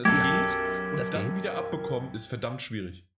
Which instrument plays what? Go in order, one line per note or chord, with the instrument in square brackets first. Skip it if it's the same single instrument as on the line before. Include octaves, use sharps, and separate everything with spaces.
[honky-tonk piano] B1 F#2 [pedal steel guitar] G4 A4 [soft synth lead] A#4 [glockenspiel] G#6